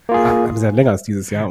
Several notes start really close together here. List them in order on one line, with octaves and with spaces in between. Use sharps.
A#3 F4 G#4